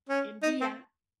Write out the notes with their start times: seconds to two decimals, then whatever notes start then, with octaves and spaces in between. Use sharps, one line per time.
0.09 C#4
0.43 D#4
0.61 C4